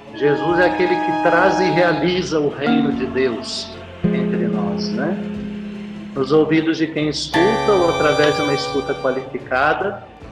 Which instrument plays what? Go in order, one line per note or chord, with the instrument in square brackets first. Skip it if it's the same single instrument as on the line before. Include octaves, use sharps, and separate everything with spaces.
[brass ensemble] D#4 G#5
[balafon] A#3 C#4
[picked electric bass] F3 G#3
[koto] C#3 [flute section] B4 [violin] G5 D6 [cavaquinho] A5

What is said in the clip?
Jesus é aquele que traz e realiza o reino de Deus entre nós, né? Nos ouvidos de quem escuta ou através de uma escuta qualificada,